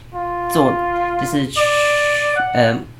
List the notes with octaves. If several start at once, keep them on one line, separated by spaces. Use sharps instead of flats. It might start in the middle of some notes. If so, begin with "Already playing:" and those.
F4
D5
F#5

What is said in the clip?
做就是去呃